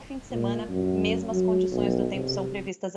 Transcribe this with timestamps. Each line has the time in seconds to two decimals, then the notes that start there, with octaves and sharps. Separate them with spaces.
0.30 A#2
0.69 F#2
1.31 F#3
1.72 B1
2.14 C3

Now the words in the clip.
fim de semana, mesmas condições do tempo são previstas